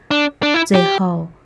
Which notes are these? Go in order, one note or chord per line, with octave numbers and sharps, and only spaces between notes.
D4
D4
E4
G4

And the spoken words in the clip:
最后，